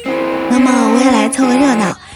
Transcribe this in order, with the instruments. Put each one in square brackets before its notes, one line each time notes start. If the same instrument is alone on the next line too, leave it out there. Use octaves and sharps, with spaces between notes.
[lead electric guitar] E3 C4
C4 C#4
F3 G#4